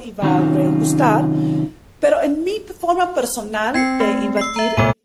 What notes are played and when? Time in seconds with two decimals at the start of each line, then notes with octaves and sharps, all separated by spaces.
0.22 C3 D#3 F#3 C#4 D#4 F4
3.74 C4 G#6 C7 C#7
4.00 A3
4.37 E6 C7
4.56 E5 A#5
4.77 C2 A#2 G#3 A4 D#7